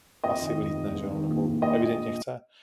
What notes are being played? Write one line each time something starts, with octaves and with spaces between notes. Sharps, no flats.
F2 D#5
D#3
F1
F1
G#2
D#3
A#1
A#1
A#2 D#5
A#1